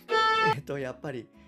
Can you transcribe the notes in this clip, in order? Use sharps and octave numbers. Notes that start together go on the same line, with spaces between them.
A4